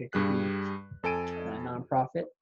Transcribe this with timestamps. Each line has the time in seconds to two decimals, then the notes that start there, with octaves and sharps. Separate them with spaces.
0.13 G2 G3 G#4 F#6
1.03 F2 A4 G#5 D7 D#7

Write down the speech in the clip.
it could be a nonprofit,